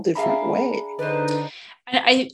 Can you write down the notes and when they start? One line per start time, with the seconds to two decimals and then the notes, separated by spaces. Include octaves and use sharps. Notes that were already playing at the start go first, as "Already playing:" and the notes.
0.15 D4 G#4 E5 F5 A#5 B5
0.99 D3 D#4 B4 C5 D5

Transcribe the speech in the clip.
different way. I,